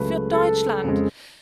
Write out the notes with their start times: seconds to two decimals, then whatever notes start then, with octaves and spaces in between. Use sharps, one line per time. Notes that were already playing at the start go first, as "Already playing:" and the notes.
Already playing: C#2 C#3 F#3 A3 B4
0.33 A4
0.84 F2 C#3 G#3